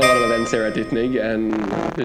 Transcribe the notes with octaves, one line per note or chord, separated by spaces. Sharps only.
C5 D#5 D6